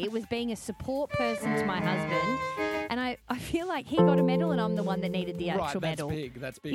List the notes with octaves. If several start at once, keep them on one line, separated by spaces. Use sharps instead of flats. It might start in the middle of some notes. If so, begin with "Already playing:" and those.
D5
D3 A3
D#3 G#3
C5
D#4 G#4
F3 A4 C5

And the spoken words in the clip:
it was being a support person to my husband. And I, I feel like he got a medal and I'm the one that needed the Right, actual that's medal. That's big. That's big.